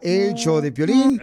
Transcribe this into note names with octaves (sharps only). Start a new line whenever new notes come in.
A#3
C4